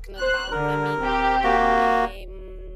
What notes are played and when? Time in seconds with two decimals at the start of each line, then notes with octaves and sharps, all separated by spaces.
0.19 C5 F#6
0.51 D3 A#4
1.01 C4 G4
1.44 A#3 F#4